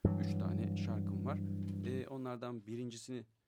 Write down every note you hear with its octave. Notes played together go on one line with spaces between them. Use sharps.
G2 E3 F#3